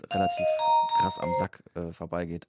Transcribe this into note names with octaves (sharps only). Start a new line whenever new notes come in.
F5
D#5
A#5
A#5
C5